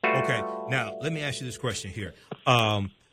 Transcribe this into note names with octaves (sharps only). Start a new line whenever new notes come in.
G3 A3 F4 F#4 A4 B4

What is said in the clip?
Okay. Now, let me ask you this question here. Um,